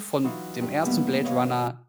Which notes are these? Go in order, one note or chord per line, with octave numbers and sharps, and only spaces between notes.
E3 F#3 D#4 F4 F#4
G2
B2 D#3 G3 A#3 B3
B4 C#5 D#5 F5
D6